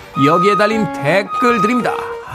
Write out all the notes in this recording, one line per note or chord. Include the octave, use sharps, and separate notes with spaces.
D#6
C#4
D#6
A#4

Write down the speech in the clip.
여기에 달린 댓글들입니다.